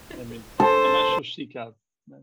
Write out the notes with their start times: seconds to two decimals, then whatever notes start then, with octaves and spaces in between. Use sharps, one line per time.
0.60 A4 C5